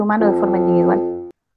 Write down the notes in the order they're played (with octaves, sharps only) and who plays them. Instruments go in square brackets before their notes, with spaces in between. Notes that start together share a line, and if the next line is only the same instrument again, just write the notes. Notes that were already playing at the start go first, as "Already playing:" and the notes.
[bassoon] F2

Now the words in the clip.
humano de forma individual.